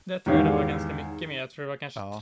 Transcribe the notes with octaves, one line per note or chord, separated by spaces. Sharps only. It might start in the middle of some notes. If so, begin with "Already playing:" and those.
E2 G#2 D#3 G4 C#5 F5